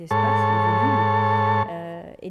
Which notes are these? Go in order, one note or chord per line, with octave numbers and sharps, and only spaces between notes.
G#2 A4 C#5 A5